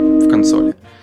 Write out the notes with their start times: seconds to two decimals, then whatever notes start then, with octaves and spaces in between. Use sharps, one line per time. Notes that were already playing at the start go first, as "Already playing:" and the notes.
Already playing: C4 D#4 A#4 D#5